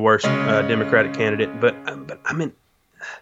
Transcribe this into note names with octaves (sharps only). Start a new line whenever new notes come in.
C#3 G#3 C#4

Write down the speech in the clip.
worst uh, Democratic candidate, but but I mean,